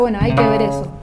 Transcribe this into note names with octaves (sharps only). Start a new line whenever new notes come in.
C#3
C3
C#3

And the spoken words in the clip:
Bueno, hay que ver eso.